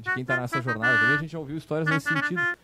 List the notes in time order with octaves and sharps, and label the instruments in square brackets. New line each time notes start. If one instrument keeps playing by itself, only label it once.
[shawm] F#4
F4
E4
D#4
D4
D4
C#4
D4
C#4
D4
F4